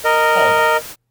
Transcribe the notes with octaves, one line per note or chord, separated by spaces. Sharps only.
A#4 D#5